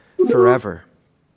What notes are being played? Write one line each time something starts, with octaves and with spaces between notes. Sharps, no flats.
F#4
B3
A#4
F#4